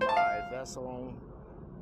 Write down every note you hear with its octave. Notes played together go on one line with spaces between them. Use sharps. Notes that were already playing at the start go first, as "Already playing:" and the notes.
C5
A5
F5